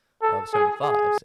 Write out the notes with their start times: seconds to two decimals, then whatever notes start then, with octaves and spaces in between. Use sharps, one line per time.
0.22 A4
0.53 G#4
0.83 G#4